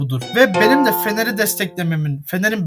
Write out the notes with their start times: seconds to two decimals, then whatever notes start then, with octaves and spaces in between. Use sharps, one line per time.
0.21 F#5
0.54 F3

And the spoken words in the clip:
budur. Ve benim de Fener'i desteklememin, Fener'in